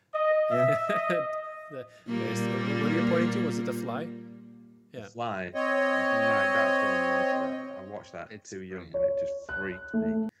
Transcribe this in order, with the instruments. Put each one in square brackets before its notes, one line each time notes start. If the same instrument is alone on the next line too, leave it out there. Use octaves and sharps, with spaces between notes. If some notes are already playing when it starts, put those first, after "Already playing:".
[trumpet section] D#5
E5
D#5
[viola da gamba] A#2 G3 A#3
[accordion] C4 C#5 D#5
[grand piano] C#5
F#6
A3